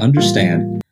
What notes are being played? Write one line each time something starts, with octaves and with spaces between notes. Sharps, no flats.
A2 E3 G3 A#3 F4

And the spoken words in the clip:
understand